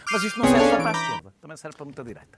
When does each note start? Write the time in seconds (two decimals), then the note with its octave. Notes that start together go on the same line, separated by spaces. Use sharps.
0.07 D6 F6 G6 C7 D#7
0.43 G1 C2 B3 C4 G#4 C#5
0.57 C#4 D4 A4 C#5 F5 G#5
0.79 E3 D7
0.94 A#5 B5 D6 G6